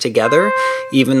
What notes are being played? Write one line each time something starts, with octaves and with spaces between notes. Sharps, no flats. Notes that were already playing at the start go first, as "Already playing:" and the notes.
C5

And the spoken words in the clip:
together, even